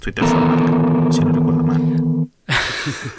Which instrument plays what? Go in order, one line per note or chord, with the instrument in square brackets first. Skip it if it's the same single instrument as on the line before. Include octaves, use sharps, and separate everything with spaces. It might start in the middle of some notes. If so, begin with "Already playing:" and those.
[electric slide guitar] D#3 E3 B3 A4 A#4 A#5